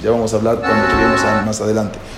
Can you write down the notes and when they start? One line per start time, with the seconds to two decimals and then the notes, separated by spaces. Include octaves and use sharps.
0.63 D#2 C4 C#4 F#4 A5 E6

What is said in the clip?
Ya vamos a hablar cuando lleguemos a- más adelante.